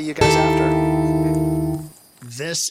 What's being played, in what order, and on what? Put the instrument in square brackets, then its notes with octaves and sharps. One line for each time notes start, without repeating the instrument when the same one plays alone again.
[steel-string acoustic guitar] D#2 D#3 E4 G4 A4